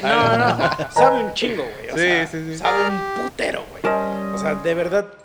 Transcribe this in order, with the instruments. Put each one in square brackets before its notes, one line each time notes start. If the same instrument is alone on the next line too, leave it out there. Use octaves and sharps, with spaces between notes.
[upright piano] A#2
C6 F#6
B4 D#5 G#5 A#5
[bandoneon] G#4 A#4 D5 A#5 F6
G4
[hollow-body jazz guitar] G3 A#4 A5 [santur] C#4 C5 D#5